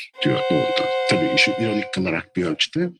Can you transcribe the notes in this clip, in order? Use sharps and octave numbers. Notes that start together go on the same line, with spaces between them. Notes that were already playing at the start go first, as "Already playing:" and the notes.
C5 F#5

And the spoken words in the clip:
diyor doğrudan. Tabii işi ironik kılarak bir ölçüde.